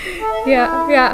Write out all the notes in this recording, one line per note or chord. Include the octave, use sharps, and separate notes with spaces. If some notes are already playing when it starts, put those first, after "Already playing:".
A4
E5
A#4
E4